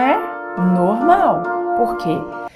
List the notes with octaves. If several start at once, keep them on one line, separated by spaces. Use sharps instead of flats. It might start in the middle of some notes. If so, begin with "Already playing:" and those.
Already playing: A#3 A4
D4 F4
A#3
D4 F4
A#3 F4
D4 F4
A#3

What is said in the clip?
é normal. Por quê?